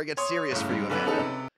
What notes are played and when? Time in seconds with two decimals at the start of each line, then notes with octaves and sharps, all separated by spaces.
0.17 C#5 C6 D#6
0.51 G1 A2 C#3
0.69 G3 G#3
0.90 B1 D3 D4 B4
1.05 C#4 D#4 G#4 A4 B4
1.19 C3